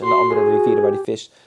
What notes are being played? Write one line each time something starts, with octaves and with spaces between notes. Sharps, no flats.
F#4 C6
G#4
G4